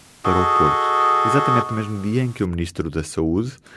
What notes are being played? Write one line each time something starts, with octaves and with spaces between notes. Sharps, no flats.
F#4 G#4 A4 D#5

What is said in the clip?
para o Porto, exatamente no mesmo dia em que o Ministro da Saúde